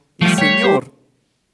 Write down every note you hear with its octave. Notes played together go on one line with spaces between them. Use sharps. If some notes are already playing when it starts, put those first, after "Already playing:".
F3 G3 A3
C#5 G5 B6
G4 C5